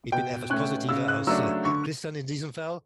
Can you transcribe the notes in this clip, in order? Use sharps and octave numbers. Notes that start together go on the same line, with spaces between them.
B2 G5
A3 C#4 F#6
C#3 E6
F#6
F#3 A3 D4 E6
D3 C#6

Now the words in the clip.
Ich bin etwas positiver als äh, Christian in diesem Fall.